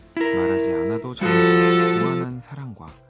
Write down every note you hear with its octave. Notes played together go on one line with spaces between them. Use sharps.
E4 A#4
F3 G3 F#4 A4